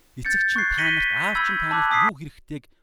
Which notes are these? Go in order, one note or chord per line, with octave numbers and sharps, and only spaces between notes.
G6 A6 C#7
C#6 F#6 G#6 C7
A#6 B6 C#7 D#7 F#7 G7
B5 E6 G6 G#6
A5 B5 D6 E6 F#6 G#6
G#5 D#6 B6 C7